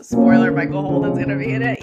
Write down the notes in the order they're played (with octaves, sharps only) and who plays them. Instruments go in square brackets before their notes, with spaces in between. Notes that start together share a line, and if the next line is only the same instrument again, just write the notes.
[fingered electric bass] B2 [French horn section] F3 A#3 C#4
[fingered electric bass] C#3
D3
D3
[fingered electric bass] D3 [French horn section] F3 G#3 C#4
[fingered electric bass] C#3
C3
C3
C#3
C3